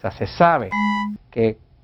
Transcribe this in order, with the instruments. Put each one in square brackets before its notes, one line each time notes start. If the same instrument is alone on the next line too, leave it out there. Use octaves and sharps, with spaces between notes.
[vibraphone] G#3 [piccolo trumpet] B5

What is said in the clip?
sea, se sabe que